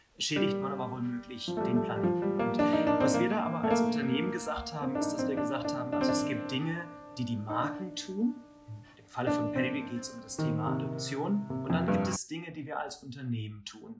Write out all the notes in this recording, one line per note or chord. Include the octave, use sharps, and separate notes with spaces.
G3
F3
A3
G3
A3
G3
F3
G3
A#3
D4
D#4
D4
C4
A#3
A3
A#3
C4
D4
D#4
C4
D4
D4
D4
C4
D4
D#4
D4
D4
C4
D#3
C3
C3
F2
G2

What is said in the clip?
schädigt man aber wohl möglich den Planeten. Und was wir da aber als Unternehmen gesagt haben, ist, dass wir gesagt haben, also es gibt Dinge, die die Marken tun, im Falle von Pedigree geht es um das Thema Adoption. Und dann gibt es Dinge, die wir als Unternehmen tun.